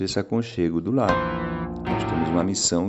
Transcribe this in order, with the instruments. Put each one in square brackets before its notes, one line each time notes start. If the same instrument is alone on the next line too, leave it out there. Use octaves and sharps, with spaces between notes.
[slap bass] A#1 E2 [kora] A#2 [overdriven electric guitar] E3 [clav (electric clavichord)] C5
[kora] A2 F#3 [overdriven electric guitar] C3 D#3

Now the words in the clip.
esse aconchego do lar. Nós temos uma missão